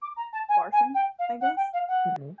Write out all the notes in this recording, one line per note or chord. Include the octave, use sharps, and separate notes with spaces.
D6
A#5
A5
G#5
G#5
G5
F5
F#5
G5
F5
F#5